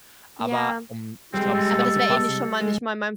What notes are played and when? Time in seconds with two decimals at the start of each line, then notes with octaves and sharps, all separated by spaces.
1.34 G3 G#3 C4
1.54 A4
2.61 G#3